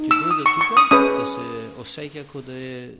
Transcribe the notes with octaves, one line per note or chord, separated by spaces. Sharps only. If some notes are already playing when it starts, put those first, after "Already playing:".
Already playing: D#4
E6
D#6
C#6
C#6
D#6
C#4 G#4 B4 D#6